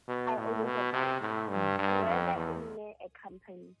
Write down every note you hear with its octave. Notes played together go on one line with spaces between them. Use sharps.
B2
A2
B2
C3
A2
G2
G2
F2
E2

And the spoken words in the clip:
i always advise. Mm, rather in a company.